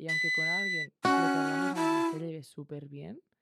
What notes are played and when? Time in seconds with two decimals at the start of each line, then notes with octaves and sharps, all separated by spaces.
0.09 B6
1.05 C#4 F#4 F#6
1.75 E4 A5